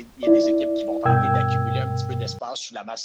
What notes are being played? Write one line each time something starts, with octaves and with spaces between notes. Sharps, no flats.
E4 D5
G2 B2 A#4 G5 E6 G#6